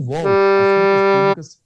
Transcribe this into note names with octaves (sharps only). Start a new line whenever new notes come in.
G3